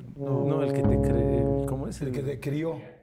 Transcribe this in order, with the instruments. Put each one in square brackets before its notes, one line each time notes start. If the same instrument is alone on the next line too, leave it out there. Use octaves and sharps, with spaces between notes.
[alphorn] C#3
[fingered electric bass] B1 G#2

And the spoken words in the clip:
No. no. el que te cree, el- ¿cómo es? El que te crió.